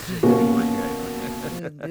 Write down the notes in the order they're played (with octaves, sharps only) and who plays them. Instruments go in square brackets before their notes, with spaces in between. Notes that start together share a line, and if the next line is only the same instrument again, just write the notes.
[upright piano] B2 A#3 C#4 F#4